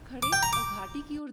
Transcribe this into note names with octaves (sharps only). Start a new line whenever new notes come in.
D6
G5
A#5
D6